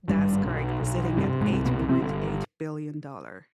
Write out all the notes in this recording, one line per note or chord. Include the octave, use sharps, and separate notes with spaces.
G#1 G2 G3
B1
B1
G2 C3 G3
G#2 G#3
C2
B2 B3
G1 C3 C4